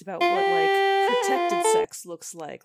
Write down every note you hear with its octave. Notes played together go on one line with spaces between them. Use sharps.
F4
G4
B4
G4
F4
F4
A4